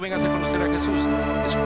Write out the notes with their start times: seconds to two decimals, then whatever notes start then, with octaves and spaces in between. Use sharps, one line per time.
0.11 D2 D3 A3 D4 D5
0.90 E5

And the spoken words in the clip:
vengas a conocer a Jesús, es